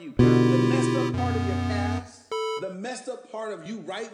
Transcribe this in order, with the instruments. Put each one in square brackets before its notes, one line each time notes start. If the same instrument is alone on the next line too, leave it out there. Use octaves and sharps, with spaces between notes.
[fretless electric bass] B2 D3 [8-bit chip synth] E4 F4 G4
[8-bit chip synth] F#2 B3
A4 B5